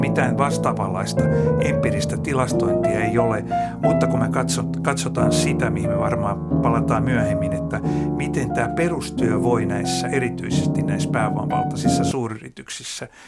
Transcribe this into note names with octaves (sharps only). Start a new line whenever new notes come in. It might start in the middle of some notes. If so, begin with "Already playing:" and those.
Already playing: A#1 A2 E3
B4
F1 D#2 D#3 C5
A#4
B4
C5
C#5
D5
C2 A#2 F3 D5
D#5
E5
F5
E5
F5
E2 C3 E3 E5
D#2 D3 F3 D#5
D5
D#2 C#3 E3
D#5
D2 D3 F3
F5
C2 C3 F3
F#5
G1 F#2 D#3
F#5
F#5
F#1 F2 C#3 F5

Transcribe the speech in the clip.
Mitään vastaavanlaista empiiristä tilastointia ei ole, mutta kun me katsotaan sitä, mihin me varmaan palataan myöhemmin, että miten tämä perustyö voi näissä, erityisesti näissä päävoimavaltaisissa suuryrityksissä,